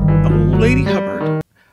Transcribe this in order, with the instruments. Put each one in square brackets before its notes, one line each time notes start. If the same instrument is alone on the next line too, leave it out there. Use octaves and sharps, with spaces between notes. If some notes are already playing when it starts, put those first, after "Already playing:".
Already playing: [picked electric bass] G1 G2 D#3 G3
[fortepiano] E3
F3
F#3
G3
D#3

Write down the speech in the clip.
old lady Hubbard,